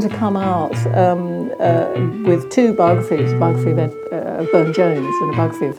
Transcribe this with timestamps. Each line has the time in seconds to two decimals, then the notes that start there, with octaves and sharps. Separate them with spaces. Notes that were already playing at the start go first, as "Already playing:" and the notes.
Already playing: E4
0.11 G#2
0.42 G#2
0.73 A#2
1.65 B2 F#4
1.96 B2
2.11 G4
2.26 C3
2.57 A4
2.87 A#2
3.18 B2
4.41 A4
4.65 A#4
4.72 A4
4.94 F#4
5.02 F4
5.33 A#2 E4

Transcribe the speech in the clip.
to come out um, uh, with two biographies: a biography of Ed, uh, Burne Jones and a biography of